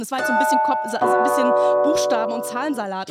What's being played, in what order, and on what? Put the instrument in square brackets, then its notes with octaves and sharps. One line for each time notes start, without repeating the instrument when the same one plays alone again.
[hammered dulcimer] D#5 F#5 [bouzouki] A5
[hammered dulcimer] D3 B3 F#4